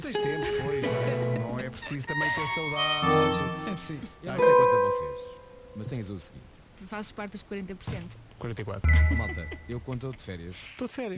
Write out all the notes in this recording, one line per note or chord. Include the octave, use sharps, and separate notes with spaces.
G#4
B2 A3 B4
A#5
A#5 C#6
D#5 G7
F2 D#3 A4 D6
B4 C5
D#2 B6